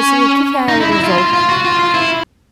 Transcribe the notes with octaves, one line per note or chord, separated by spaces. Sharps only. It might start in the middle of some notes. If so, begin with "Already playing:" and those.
Already playing: C#4
D#4
E4
E4
F4
F4
F4
F#4
F4
F4
E4